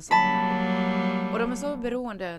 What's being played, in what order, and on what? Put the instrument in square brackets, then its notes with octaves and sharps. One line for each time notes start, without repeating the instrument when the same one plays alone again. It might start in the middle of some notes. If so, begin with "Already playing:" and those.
[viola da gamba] F#3 G3 A#3 [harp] A5 B5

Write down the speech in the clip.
somnar du. Och de är så beroende,